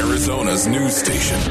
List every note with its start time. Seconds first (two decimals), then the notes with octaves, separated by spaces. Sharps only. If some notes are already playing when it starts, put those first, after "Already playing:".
Already playing: D4
0.32 C#4
0.50 B3
0.54 C4
0.66 D4
0.77 C#4
1.20 C#4